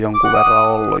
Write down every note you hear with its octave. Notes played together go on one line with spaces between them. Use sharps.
D6
F#5
D#6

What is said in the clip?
jonkun verran ollut